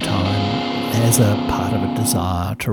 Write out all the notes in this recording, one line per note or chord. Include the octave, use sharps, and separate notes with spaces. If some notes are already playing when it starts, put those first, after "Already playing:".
E3 C4 D#4
B3 C#4 F4 G#4